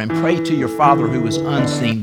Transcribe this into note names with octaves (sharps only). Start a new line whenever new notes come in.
E3 E4
B4
A3
D3 E3
E4
B4
D3 B3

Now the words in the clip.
and pray to your Father who is unseen.